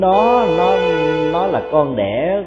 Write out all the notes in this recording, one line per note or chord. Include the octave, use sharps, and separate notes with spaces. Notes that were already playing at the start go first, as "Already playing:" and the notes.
A4 B4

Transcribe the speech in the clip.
đó, nó nó là con đẻ